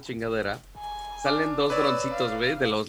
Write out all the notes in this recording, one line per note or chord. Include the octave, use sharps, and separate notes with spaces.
G#5
D4 D6 F6
B4 C#5 D5 E6
F5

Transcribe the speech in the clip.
chingadera. Salen dos droncitos, güey, de los